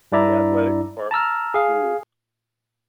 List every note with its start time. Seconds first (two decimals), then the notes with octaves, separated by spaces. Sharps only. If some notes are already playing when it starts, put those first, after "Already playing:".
0.12 G2 D4 E4 D5 E5 A#5
1.11 A5 A#5 E6 F6
1.54 G#4 F5